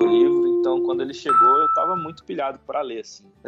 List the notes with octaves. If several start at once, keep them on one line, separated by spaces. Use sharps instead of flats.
F4
E6